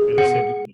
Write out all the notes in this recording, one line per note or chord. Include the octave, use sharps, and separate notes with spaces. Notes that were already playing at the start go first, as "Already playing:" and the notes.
Already playing: G#4
F#5